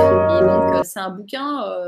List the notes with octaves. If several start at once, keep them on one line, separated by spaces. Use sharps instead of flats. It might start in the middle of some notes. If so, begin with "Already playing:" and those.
Already playing: F#2 D#3 A#4 C#5 D#5
F#3
F#3